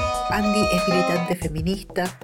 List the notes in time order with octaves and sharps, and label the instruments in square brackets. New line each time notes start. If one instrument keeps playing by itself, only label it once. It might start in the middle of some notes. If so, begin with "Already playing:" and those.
Already playing: [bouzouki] B3 [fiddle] D#5
[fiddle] D#5
[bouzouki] C4
B3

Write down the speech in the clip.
Andy es militante feminista